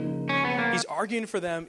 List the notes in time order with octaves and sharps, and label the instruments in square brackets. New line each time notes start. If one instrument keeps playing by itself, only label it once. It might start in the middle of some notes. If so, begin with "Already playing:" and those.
Already playing: [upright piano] C#3 F3 A#3 D#4
[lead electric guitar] C#4
B3
A#3